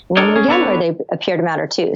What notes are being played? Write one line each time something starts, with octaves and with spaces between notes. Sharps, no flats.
D4 A4 A#4 C#5 D#5
C#4 G#4
B3 D4 E4 A4 B4 C#5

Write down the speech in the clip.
When we're younger, they appear to matter too.